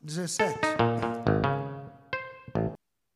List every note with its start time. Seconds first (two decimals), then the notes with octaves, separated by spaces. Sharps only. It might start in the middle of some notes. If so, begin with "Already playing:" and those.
0.40 A4
0.63 D#4
0.79 A#2
1.02 A#2
1.27 G#1
1.44 C#3
2.13 C5
2.55 A1